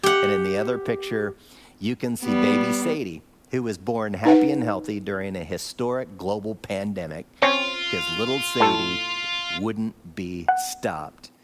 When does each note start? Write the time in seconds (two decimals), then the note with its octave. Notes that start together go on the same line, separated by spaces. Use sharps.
0.03 G4 F#5
2.24 G3 B3
4.25 D#4 B4 F#5
7.42 C4 C#4 F4 C#5
8.60 A2 A4
10.48 F#5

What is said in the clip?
And in the other picture, you can see baby Sadie, who was born happy and healthy during a historic global pandemic because little Sadie wouldn't be stopped.